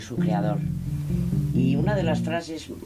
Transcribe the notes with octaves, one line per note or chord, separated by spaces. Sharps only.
D3 F3
D3
F1
D3
C2 F3
C2 D3 G3
C3 F3 A#3
C2 D3
A#2 F3